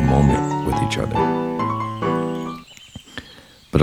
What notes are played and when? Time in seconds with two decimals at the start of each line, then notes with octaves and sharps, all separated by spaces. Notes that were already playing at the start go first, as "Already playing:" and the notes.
Already playing: D#2
0.08 G#5
0.29 D3 F#3 A5
0.51 A#5
0.72 A2 G#5
1.15 E3 G3 B3 A5
1.59 A2 C6
1.70 C#6
1.80 C6
2.02 E3 G3 B3 C#6
2.46 D6